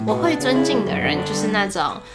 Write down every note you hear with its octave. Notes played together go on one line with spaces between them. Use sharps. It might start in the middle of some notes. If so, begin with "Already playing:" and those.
Already playing: A2
B2 B3
D4
C#3 B3
E4
G3
F#2
D3 B3
D4
G3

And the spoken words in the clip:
我会尊敬的人就是那种